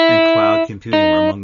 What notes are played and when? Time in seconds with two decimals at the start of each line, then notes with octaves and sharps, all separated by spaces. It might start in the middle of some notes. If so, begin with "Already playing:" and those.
Already playing: E4
0.93 D#4